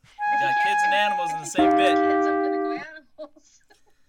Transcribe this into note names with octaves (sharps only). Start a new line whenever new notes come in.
G#5
D#4 G4 F5